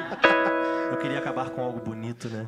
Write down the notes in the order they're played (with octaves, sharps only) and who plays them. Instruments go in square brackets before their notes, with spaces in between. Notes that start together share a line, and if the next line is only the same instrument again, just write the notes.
[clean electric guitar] E4 B4 C#5 D#5